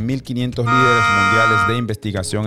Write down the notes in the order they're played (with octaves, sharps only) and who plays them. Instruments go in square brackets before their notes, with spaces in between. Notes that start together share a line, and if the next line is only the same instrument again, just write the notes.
[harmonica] A#3 D#6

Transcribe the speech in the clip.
1.500 líderes mundiales de investigación